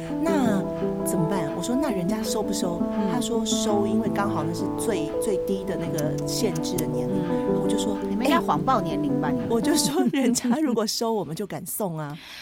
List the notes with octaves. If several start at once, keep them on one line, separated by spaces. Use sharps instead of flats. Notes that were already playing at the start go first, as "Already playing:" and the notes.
Already playing: E3
D4
G3
E3
E4
G3
E4
A4
E4
E4
E4
G3
A3
B4
D4
A3
A3
A4
A4
A3
A3
A2
G4
E3
A2
A4
D4
A4
E4
B4
B4
G3
E4
D3
D3
E4
B3
D4
B2
B4
D4
B3
G3
D4
D4
G3
A4
G3
D3
E4
G3
B3
E3
E3
D4